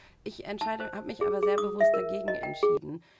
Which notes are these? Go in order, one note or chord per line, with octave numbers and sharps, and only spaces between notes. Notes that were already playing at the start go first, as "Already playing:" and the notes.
A5
C5
G#4
G#4
D#6
E5
A#4
D#5
G5
G#4